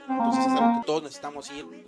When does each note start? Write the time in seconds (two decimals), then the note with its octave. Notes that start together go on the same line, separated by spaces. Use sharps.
0.09 C4
0.19 A#3
0.32 C4
0.46 C4
0.59 A#3